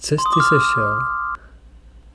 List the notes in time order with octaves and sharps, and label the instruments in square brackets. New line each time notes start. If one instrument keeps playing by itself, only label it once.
[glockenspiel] C6
D#6
D6
F6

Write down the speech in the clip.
cesty sešel.